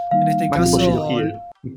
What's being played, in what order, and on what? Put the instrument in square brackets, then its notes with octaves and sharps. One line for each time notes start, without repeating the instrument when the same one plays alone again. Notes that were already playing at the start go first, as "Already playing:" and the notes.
Already playing: [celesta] F5
[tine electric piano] D#3 G3 A#3 D#4 [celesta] F5
[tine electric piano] C2 A#2 F3 C4 F4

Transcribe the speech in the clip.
En este Más caso, tipo.